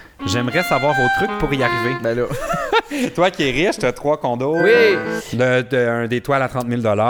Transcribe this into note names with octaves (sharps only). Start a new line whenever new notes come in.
C#4
F5
G5
G#3
F4
B4 G6
G#2 G3 D#4
A2
E3 A3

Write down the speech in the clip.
J'aimerais savoir vos trucs pour y arriver. Ben là. Toi qui es riche, tu as trois condos. oui! De, de- un des toiles à 30 000